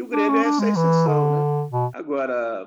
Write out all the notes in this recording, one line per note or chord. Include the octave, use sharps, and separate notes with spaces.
D4
C#4
D4
G#3
E3
D3
B2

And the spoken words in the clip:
o Grêmio é essa exceção, né? Agora,